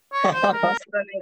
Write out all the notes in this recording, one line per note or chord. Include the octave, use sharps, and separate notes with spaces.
C#5
C5
A#4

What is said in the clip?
よろしくお願